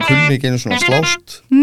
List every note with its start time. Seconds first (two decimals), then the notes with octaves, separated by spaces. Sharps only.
0.01 E4
0.08 D4
0.71 B3
0.81 F4
0.92 G#4
1.03 F4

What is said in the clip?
kunni ekki einu svona slást.